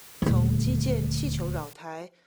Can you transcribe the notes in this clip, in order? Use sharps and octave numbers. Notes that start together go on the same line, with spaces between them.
D#1 D2